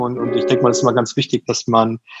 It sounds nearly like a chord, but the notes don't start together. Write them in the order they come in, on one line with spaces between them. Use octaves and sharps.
A3 D4 F#4 C#5 G4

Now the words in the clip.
Und, und ich denke mal, das ist immer ganz wichtig, dass man